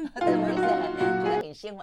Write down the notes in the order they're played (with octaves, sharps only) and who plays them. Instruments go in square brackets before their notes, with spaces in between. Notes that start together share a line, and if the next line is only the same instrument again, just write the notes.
[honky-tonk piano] F4
A#2 F#3 D#4
F#4
F4
A#2 F#3 F#4
G#4